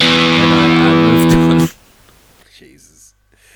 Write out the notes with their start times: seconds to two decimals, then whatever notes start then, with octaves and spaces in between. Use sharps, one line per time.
0.01 E2 E3